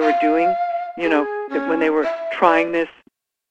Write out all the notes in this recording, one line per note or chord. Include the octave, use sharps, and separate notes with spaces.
F5
G#4
C#4
E5
D5